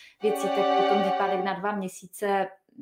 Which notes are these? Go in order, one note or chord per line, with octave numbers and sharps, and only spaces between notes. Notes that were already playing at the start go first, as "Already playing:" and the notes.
C#4 G4 D5 F#5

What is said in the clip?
věcí, tak potom výpadek na dva měsíce